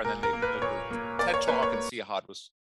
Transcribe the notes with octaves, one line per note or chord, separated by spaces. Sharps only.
A#2 A#4
A#4
A#3
B4
A#2 C#5
A#3
A#3 D5
C#5
A#3 B4
C#5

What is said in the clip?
and then they look at the TED talk and see how it was